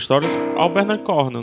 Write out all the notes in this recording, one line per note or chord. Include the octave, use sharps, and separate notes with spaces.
C4 D4 E4 A#4